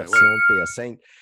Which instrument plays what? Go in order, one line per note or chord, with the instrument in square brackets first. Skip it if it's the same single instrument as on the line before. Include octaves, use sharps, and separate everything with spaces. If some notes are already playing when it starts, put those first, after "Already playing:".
[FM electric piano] F6 C#7